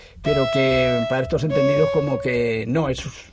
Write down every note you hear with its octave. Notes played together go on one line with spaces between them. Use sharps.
E5
C#5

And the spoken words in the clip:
pero que para estos entendidos como que no es